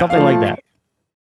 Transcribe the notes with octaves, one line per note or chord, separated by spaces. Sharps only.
F5
F3 A3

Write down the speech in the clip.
something like that.